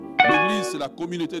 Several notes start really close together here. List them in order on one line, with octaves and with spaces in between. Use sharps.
F#5 D5 F#4 G#5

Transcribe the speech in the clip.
L'Église, c'est la communauté